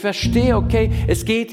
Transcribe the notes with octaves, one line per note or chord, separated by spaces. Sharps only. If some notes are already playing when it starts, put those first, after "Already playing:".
D1 A#1 A#3